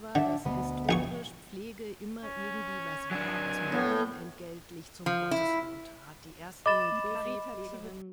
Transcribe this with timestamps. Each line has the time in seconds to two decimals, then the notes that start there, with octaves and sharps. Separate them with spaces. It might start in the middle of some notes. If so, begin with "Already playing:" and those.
0.15 D3 D4 E5
0.45 D2 B2 B3
0.89 A#1 G#4 C#6
2.23 C#4
3.11 F#3 D4 G#5
3.72 A2 B3
5.06 F3
5.31 E4
6.66 D#5 B5 D6 A6 E7